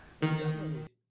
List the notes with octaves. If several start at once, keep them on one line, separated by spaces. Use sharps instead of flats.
D#3